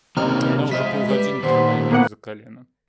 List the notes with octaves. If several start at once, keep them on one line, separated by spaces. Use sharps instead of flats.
C3 G3 A#3 C#4 D#4 F6
G#3 C5 D#5 E5 B5 B6
G3 B4
A#2 D#3 G3 C5 F#5 C6
A#3 B3 F#5